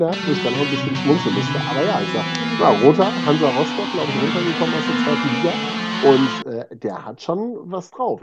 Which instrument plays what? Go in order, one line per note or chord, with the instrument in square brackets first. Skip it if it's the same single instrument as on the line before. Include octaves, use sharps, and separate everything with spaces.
[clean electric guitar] G3
[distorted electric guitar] A3
[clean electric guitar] F#3
[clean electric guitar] F#3 [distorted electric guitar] B3
[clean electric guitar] C#3 [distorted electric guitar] C#4
[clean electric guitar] C3
C3
[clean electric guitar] B2 [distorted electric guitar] F#3
[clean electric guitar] B2 [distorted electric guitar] E3
[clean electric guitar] C3
D3
D#3
F3
F#3
C4
B3
A#3
A3
G#3
B3
[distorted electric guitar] F3
E3
D3
C#3
C3
C3
[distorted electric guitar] C#3 [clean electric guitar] G#3
[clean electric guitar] A3
[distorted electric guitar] D3 [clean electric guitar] A#3
[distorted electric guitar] D#3 [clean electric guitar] B3
[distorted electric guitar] F3 [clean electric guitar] A#3
[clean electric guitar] B3
[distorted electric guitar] E3 [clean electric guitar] A#3
[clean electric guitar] B3
[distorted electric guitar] C#3 [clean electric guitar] A#3
[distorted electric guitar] C#3
[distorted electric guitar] D3 [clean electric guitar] A3
[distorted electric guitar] F#3
F3
F#3
E3
F3